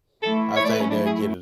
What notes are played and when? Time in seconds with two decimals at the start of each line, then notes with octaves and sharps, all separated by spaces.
0.22 E3 A3 E4 A4
0.56 C#5
0.65 D5
0.73 B4
0.81 C#4
0.89 A2 F#3 A3 D4 E4
1.06 G#4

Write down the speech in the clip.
I think they'll get it